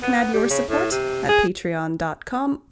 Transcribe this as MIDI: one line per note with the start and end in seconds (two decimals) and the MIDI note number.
0.02 0.28 59
0.34 0.46 55
0.50 0.64 49
0.69 0.89 45
0.91 1.23 48
1.29 1.42 68